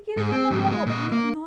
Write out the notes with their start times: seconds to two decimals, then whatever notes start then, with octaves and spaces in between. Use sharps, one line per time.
0.17 G#2
0.32 C4
0.51 F2 G#2
0.72 G#3
0.86 A#2 D#5
1.12 A#3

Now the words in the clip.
quieres ya no lo hago. No, no.